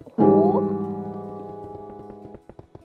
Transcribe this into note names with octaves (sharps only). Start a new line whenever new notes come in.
G#2 E3 G3